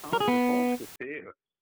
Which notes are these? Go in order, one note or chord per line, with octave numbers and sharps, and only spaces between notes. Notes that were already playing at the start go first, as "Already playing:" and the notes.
A#4
G#4
B3